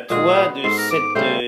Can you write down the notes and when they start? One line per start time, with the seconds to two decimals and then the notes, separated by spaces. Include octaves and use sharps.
0.10 A#2 G#3 F#4 G#4
0.36 B3
0.64 G#2 A4 C6
0.78 A#4
0.91 D6
1.15 C#3 G3 A3 C5